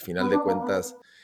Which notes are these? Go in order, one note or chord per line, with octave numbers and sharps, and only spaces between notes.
B3
D4
A#3
B3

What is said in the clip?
final de cuentas